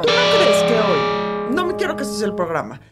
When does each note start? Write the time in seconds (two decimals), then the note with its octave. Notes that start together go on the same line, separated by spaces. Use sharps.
0.08 G#3 D5